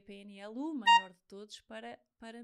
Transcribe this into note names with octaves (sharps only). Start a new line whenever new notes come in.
A#5